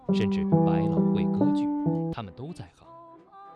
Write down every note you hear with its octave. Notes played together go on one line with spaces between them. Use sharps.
G3
E3
G3
D4
E3